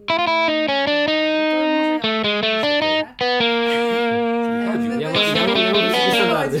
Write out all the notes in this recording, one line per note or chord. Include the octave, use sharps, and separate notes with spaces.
E4
F4
E4
D#4
C#4
D4
D#4
A3
G#3
A3
D4
D#4
B3
A#3
G#3
A3
A#3
A3
A3
B3
A#3